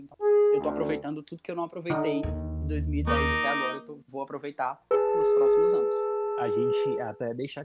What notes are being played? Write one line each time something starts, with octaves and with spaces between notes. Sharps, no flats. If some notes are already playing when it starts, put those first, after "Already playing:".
G#4
D2
D3 D#4
D#2
A#3 D#4 D6
G#4 B4 A5 E6